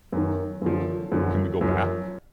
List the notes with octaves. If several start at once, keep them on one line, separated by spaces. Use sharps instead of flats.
F#2 D#3
F#2 D3 F3
F#2 D3 F3
F#2 F3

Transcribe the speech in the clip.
Can we go back,